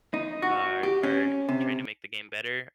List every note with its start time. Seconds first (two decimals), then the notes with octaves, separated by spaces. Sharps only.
0.14 D#4
0.42 F#4
0.83 G4
1.03 C#4
1.49 C3